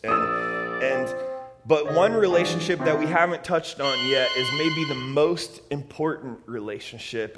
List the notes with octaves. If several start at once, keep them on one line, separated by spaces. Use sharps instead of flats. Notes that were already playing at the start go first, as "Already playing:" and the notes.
A#1 D5 D#6 E6
C4
F#1 C#3 C#5 D#5
G2 E3 F3 F#4 G#4 D5
C3 D#3 C4 E4
C6 F#6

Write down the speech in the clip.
And and but one relationship that we haven't touched on yet is maybe the most important relationship,